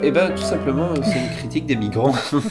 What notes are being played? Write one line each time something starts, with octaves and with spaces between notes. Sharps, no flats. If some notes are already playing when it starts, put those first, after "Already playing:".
Already playing: G3 C5 D5
F2 C#5 D#5
E5
C#5 D#5
E3
C#5 D#5
B1 D5 E5
B1
B2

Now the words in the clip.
Eh bien, tout simplement, c'est une critique des migrants,